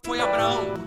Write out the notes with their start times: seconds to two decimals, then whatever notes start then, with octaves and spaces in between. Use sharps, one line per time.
0.19 G3 B4 D5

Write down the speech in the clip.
foi Abraão? Por